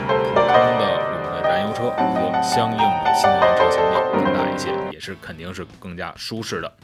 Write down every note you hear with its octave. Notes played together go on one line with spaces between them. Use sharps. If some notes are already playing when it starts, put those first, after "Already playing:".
Already playing: D2 C3 G3 G4 A#4
A4 C5
A#4 D5
F#5
C5 D#5
D#5 G5
A2 F#3 C4 D#4 F#5 A5
D#5 G5
F#5 A5
F#5 A5
G5 A#5
F#5 A5
D5 F#5
C5 D#5
A4 C5
A4
A4 C5
G2 D3 F#3 C4 A#4
C5
G4 A#4
G4